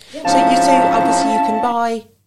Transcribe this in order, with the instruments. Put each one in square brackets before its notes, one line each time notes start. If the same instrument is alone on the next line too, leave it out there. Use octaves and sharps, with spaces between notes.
[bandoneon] G#2 F3 [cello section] C4 C#4 E4 [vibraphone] F5 [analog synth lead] A5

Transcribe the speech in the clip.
So, you so obviously you can buy